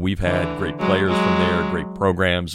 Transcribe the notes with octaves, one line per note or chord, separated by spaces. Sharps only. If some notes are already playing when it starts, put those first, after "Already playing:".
D3 E3
F#3 G#3
F#3 G#3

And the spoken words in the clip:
We've had great players from there, great programs.